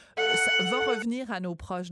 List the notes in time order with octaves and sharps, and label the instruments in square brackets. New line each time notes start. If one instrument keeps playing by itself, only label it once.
[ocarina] A4 [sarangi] F#5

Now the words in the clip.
ça va revenir à nos proches.